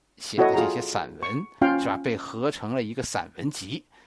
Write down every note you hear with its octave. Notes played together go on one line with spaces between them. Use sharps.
E4 F#4 A4 C#5 D#5
F4 G#4 A#5
C#6
C#4 F4 F5 G5